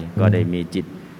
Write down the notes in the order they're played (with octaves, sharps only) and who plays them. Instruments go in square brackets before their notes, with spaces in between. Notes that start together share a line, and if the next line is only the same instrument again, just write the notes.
[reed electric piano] G#2